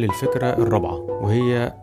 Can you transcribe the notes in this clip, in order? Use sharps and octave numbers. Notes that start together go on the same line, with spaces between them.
B5
B4
F5
F4
G#5
B4
B4
G#5
C#6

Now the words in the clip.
للفكرة الرابعة وهي